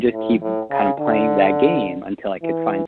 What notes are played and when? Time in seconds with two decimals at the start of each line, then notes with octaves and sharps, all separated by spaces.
0.13 A2
0.42 A2
0.71 C#3
1.00 D3
2.43 E3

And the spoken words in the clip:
just keep kind of playing that game until I could find